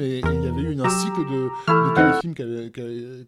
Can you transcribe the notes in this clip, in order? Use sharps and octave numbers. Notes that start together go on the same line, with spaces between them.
E2 A#4
F#3 G4 A#5 E6
E3 A3 E4 A4 F6
E2 C4 D#4 F#5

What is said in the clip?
et, il y avait eu une- un cycle de, de téléfilms qui avait, qui avait-